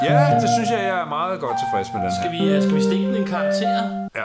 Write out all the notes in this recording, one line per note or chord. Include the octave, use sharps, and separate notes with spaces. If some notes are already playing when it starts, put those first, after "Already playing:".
Already playing: F5
D3
A#2
A#5
G5
G5
F5
G3 C5
D5
C5
A#4
C5
F5
D5
F5